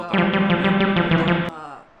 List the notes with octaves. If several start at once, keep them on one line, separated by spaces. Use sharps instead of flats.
G3
F3
G3
F3
G3
G3
F3
E3
F3